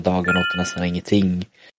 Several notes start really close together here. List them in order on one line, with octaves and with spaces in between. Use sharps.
A6 F6 D#7 F#7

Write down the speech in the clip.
dagen åt nästan ingenting.